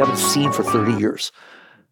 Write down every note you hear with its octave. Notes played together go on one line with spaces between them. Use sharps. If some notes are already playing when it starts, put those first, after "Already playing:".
A2 G3 C#4 F#4 C#6
C#6
C#6
A2 G3 C#4 F#4 D6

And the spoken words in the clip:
haven't seen for 30 years